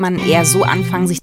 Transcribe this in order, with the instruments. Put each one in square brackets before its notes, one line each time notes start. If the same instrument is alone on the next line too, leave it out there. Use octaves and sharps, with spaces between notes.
[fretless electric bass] F#3 [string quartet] G4
[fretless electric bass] B2
B3
B2
F3
C4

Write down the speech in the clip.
man eher so anfangen, sich